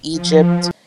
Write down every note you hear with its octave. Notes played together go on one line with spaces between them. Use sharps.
F3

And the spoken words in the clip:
Egypt,